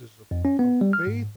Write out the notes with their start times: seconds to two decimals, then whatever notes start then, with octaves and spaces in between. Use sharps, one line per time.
0.31 F2
0.45 C#4
0.59 B3
0.81 G3
0.93 F6
1.07 G#2